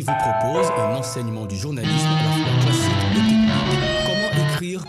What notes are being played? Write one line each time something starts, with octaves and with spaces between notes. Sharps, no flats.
E5 G5 A5
B4 E5 C6
D#3
B2
E4
G2
A3
C#2
F#4
D#5
D3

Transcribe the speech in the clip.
vous propose un enseignement du journalisme à la fois classique et technique. Comment écrire